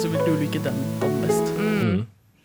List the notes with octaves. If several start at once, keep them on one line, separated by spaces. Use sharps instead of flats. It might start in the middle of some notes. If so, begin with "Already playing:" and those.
Already playing: A3 A4
A2 C#5
B4
F#3
A2
A3
A2
A3 F#4
E3
G#4
E4
E3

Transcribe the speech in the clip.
så vil du like den bånd best. mm.